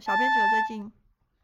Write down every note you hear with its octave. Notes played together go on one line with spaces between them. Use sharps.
A5